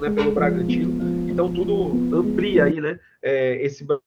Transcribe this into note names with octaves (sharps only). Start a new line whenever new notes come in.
G#3
F3
B3
F3
F3
F3
B3
G#3
F3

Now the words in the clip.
né, pelo Bragantino, então tudo amplia aí né, é, esse